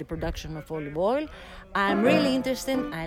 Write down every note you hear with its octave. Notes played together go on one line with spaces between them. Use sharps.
C#4 E4 F4
C3 F#3 A#3 C4
F3
B3 D4